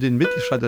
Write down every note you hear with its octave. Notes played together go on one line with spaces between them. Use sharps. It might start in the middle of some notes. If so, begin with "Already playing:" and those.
B4